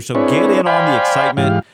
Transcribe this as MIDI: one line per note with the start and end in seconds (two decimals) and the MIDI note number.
0.15 0.61 60
0.15 0.61 62
0.15 0.61 64
0.15 0.61 68
0.15 0.61 71
0.15 0.61 73
0.66 1.31 72
0.66 1.31 74
0.66 1.31 77
0.66 1.31 79
0.66 1.31 80
0.66 1.31 83
1.37 1.59 44
1.37 1.59 52
1.37 1.59 67
1.37 1.59 77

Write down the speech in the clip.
So get in on the excitement